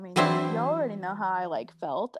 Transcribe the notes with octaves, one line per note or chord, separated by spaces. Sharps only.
E3 F#3 C4 D4 E4 C5